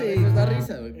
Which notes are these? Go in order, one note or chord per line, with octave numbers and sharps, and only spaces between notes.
A2
B2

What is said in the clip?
a veces da risa, güey.